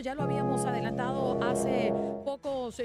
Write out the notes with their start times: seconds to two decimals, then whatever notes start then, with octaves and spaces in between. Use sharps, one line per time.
0.19 C#2 C3 F3 G#4
1.18 F#2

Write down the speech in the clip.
Ya lo habíamos adelantado hace pocos